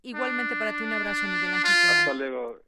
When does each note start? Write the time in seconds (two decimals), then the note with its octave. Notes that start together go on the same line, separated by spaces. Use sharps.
0.15 D4
1.64 F4